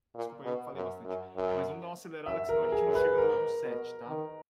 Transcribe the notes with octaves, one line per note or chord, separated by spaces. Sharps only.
A#2
B2
F#2
F#2
F#2
F#2 E5
A#4
E2
G#4
F#2
B4
G#2 A#4
B2
D#3